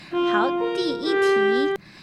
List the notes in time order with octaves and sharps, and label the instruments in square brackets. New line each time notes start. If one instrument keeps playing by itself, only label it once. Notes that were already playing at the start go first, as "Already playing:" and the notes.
[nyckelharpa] F4
A#4
G4